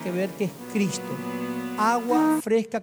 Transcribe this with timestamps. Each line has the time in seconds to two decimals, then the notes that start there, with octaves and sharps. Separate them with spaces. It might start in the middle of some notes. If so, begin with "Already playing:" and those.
Already playing: C#3 E3 A#3 D#4
0.58 A#2 F#3 B3
2.10 E3 A#3 D#4